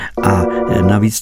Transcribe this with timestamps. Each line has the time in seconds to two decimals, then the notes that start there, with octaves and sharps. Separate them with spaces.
0.17 A#3 F4 F#4 B4 D5